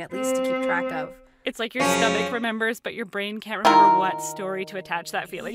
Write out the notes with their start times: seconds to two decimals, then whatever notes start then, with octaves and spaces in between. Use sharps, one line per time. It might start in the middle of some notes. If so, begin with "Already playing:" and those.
0.12 C4
1.80 F#2 C#3 F3 C#4
3.65 D#3 E4 F4 A#4